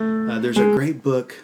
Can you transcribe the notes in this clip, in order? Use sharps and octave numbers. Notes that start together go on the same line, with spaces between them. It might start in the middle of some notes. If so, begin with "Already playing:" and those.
Already playing: A3
G#3